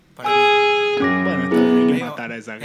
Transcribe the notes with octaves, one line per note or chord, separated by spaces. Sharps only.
G#4 G#5 E6
F#2 C#4 D6 A#6
B3 E4 G#4